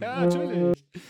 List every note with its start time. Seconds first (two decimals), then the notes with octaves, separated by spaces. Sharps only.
0.15 F3
0.32 F3
0.49 F3